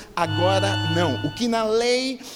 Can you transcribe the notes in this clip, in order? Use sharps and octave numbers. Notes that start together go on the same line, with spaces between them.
G#2 A5 F#6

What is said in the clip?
agora não. O que na lei